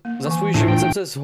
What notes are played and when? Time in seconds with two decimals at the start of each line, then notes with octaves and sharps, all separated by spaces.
0.05 A#3
0.27 E3 G#5
0.54 A2 D4 F4
0.68 G5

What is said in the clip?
za svůj život jsem se